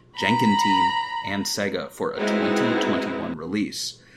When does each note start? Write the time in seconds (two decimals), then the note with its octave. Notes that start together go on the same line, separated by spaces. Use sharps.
0.17 A#5 B5
2.17 G#3 B3 C4 D#4 E4 F#4